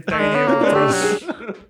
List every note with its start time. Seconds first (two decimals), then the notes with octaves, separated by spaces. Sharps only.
0.12 A3
0.19 G#3 D4
0.33 C#4
0.35 B3
0.47 A#3 C#4
0.61 D4
0.65 G#3
0.74 A3 G4
0.93 F#3
1.03 G#4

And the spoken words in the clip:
тайният въпрос?